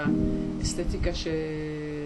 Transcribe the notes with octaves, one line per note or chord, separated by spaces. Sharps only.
D#3 G3 A#3 B3 D#4